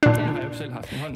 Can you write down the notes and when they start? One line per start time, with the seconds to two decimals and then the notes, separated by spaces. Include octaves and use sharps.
0.03 A#2 D4